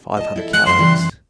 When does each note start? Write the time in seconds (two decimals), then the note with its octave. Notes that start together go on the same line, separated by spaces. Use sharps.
0.17 D#5 A5
0.36 E4 A4
0.53 G#3 F#6
0.66 F#2 F5 C6
0.78 C#3 E3 G3